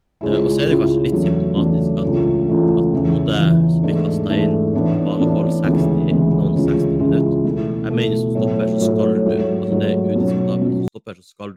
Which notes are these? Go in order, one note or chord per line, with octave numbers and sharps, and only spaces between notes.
C#2 C#3 G#3 C#4 E4
C#2 C#3 G#3 C#4 E4
E2 C#3 F#3 A3 D4
E2 C#3 F#3 A3 D4
C#2 C#3 E3 A3
C#2 C#3 E3 A3
E2 C#3 E3
E2 C#3 E3
G#2 E3 A3 D4
G#2 E3 A3 D4
A2 E3 B3 D4
A2 E3 B3 D4
D2 C#3 E3 G#3 B3
D2 C#3 E3 G#3 B3
C#2 C#3 E3 G#3 C#4
C#2 C#3 E3 G#3 C#4
B2 A3 E4
B2 A3 E4
A2 F#3 A3 E4
A2 F#3 A3 E4
G#2 F#3 A3
G#2 F#3 A3
B2 F#3 C#4
B2 F#3 C#4